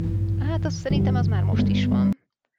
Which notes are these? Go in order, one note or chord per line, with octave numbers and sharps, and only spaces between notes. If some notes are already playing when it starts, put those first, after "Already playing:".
Already playing: A1 G2 E3
G1 G2 D3 E3 G3
A3
G3 B3
G3 B3